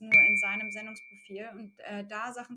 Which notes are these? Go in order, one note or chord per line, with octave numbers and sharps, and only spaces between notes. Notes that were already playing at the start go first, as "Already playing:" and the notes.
C#7 D7